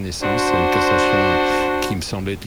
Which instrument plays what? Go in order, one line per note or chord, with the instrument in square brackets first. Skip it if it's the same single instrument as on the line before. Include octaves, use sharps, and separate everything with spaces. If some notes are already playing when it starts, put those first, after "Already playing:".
[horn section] D4 F#4 C5